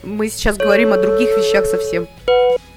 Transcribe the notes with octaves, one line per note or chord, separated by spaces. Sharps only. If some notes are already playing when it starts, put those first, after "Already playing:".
A4 C#5
B4 F#5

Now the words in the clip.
Мы сейчас говорим о других вещах совсем.